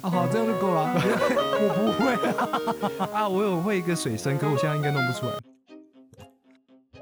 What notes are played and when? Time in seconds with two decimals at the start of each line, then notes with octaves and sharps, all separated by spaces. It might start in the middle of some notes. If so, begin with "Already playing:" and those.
0.12 B3 C#5
0.29 B2
0.48 B2
0.66 G#3
0.84 B3
1.02 B2
1.19 D#2 B4
1.37 C#3 D#5
1.55 G#3 C#5
1.73 D#4 C#5
1.86 D#2 D#5
1.99 F5
2.09 C#3 D#5
2.26 G#3 A#4
2.45 D#4
2.53 A#4
2.63 D#2
2.80 C#3 A#4
2.98 G#3
3.16 D#4
3.34 F2 F#4
3.52 F3
3.70 G#3
3.88 D#4
4.05 F2
4.24 F3
4.42 G#3 G#4
4.55 D#4 C#5
4.68 D#5
4.77 F2 F#5
4.95 F3 F5
5.13 G#3
5.22 D#5